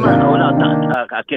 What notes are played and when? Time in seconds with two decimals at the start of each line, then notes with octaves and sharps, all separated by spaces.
0.03 C3 D#3 A#3 D4 F4
0.57 D#3 A#3 D4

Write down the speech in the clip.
יודע. העולם, אתה- אתה-